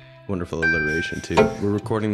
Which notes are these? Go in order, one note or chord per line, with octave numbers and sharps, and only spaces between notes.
G5
A3 C4 A#4